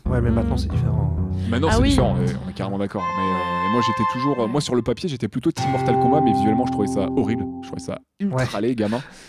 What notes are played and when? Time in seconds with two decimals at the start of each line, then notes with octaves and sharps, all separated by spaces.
0.06 C#2 F#2
0.72 E2 B2 D#3
1.18 F#2
1.70 G#1 D2 G2
1.99 C3 G3
2.98 C5 A5 C6
5.57 F2 C3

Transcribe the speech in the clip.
Ouais, mais Mhm. maintenant c'est différent. Maintenant, Ah c'est oui. différent, et on est carrément d'accord. Mais Ouais. euh, et moi, j'étais toujours, Ouais. moi sur le papier, j'étais plutôt team Mortal Kombat, mais visuellement, je trouvais ça horrible. Je trouvais ça ultra laid, gamin.